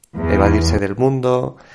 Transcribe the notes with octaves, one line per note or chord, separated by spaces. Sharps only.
E2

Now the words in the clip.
evadirse del mundo,